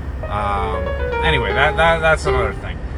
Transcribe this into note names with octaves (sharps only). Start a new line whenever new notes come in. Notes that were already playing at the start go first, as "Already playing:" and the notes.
D#5
D5
A4
C#5
C#5
B4
A#4
A#4
G#4
G4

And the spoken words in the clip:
Um, anyway that, that that's another thing.